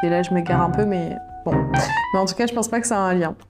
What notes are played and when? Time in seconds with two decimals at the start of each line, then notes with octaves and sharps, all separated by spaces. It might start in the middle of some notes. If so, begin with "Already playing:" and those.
Already playing: G5
0.47 C#2 C3 D#3 F#5
1.51 C#2 C3 D#3 A#5
1.74 G5
1.82 G#5
1.89 A5
1.97 A#5
2.04 B5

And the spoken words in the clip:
Et là, je m'égare un peu, mais bon. Mais en tout cas, je pense pas que ça a un lien.